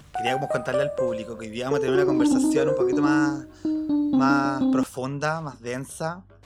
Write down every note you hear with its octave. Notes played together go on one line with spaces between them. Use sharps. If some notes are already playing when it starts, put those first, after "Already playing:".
F#5
G5
D#5
D5
C5
A4
G4
F#4
D#4
D4
C4
D#4
A#4
C5
F#4
D4
D#4
D#4
D4
C4
D4
D4
C4